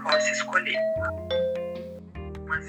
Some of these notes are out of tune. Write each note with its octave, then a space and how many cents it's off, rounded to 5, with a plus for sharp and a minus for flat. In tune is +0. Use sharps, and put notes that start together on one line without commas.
D#5 -15
E5 -40
C5 -10